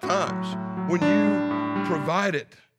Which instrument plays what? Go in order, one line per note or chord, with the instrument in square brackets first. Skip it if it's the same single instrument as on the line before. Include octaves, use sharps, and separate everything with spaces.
[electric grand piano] A2 F#4
F#3
A2
F#3
A2 D4
G3
A2
G3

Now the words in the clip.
times when you provided.